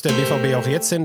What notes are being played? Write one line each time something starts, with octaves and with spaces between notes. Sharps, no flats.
A3 G4 A#4 C5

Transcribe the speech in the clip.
der BVB auch jetzt hin,